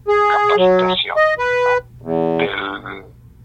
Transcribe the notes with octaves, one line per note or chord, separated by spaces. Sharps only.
G#4
F#3
D#5
B4
E2